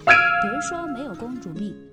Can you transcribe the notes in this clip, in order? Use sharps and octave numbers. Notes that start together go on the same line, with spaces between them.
F5 E6 F6 G#6 D7 D#7